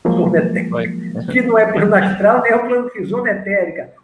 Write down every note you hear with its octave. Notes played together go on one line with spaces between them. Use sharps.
F3 F#3 G#3 A#3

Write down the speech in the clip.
Zona etérica. Que não é plano astral, nem é o plano físico, zona etérica.